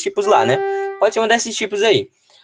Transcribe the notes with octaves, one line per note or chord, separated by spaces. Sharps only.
G4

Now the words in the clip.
tipos lá, né? Pode ser um desses tipos aí.